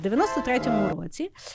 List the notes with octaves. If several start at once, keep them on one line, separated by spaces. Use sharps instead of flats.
E4 C5 A5 B5 C6
D#2 G#3 E5 F5